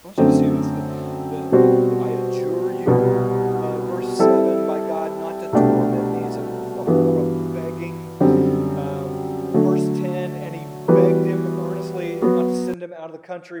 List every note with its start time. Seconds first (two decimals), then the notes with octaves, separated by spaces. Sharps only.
0.18 F#2 D3 A3 C4
1.52 B2 G3 C4 F#4 C5
2.86 C2 B2 G3 B3
4.19 G3 C4 E4 A4
5.53 C2 B2 A3 D4 G4
6.87 G2 E3 B3 F#4
8.20 F#2 D3 G3 C4
9.54 D3 F#3 A3
10.88 E3 G3 B3 F#4 B4
12.22 F#3 B3 F#4